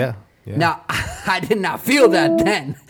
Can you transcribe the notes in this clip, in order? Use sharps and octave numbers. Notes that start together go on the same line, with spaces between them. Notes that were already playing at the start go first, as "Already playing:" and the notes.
E4